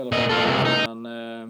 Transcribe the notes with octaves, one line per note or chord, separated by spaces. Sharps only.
A#2 D#5
F4 A4
C#2 C3
D#4